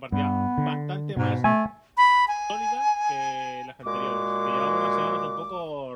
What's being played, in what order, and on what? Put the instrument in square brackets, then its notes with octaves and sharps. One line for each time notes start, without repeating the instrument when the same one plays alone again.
[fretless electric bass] G2 [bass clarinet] B3
[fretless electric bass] D3
[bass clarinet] G#2 [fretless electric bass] B2
[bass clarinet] A3 [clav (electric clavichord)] G#5
[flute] B5
G#5
[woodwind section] A#2 G#3 F#4 D6